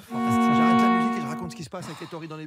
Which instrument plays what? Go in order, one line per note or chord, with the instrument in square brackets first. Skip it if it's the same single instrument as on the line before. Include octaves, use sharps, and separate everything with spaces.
[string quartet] A#3 F#4